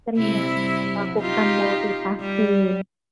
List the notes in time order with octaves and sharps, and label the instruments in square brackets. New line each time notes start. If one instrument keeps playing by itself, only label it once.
[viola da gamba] C3 E4
D#4 F4 G4
G3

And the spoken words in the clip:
sering yeah, yeah, yeah. lakukan multitasking.